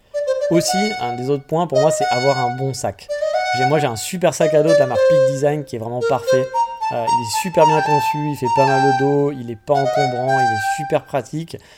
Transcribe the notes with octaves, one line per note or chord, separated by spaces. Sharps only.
D5
C5
D5
D#5
F#5
D#5
F#5
D5
D#5
F#5
D#5
D5
C5
A#4
C5
A#5
A5
A#5
A5
A#5
A5
G5
A5
A#5
A5
G5
F#5
D#5
F#5
G5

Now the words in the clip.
Aussi, un des autres points pour moi, c'est avoir un bon sac. Moi, j'ai un super sac à dos de la marque Peak Design qui est vraiment parfait. Euh, il est super bien conçu, il fait pas mal de dos, il n'est pas encombrant, il est super pratique.